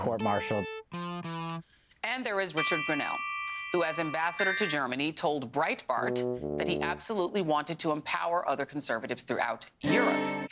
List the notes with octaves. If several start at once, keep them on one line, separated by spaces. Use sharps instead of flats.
A4
F3
E3
C#6 D6 B6 D7 G7
G6 A6 A#6 C7
B2
D2
D3 G3 C4 D4 D#4 A4